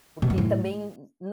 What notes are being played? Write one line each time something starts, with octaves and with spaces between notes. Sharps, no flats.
B2
F#2
A2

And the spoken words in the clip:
Porque também,